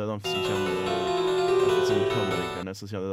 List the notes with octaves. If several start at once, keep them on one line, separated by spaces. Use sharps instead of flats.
B2 F5
E5
D4 C5
B4
B2 A4
A3 F4
B2 F4
E4
D4
F4
B2 G4
C5
A3 B4
A2 G4
B3 A4
D4 A4